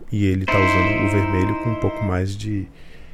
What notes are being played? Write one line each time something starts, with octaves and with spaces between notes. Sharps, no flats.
D#4 E4 C5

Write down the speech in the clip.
E ele tá usando o vermelho com um pouco mais de.